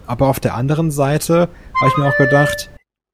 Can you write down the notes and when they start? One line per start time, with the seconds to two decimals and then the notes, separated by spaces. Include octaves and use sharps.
1.75 C6
1.84 C5
1.94 D#6
2.03 D5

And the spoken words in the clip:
aber auf der anderen Seite habe ich mir auch gedacht,